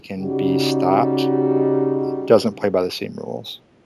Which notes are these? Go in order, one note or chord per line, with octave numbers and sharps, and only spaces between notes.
C#3 G3 D#4 F#4 G4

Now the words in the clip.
can be stopped doesn't play by the same rules.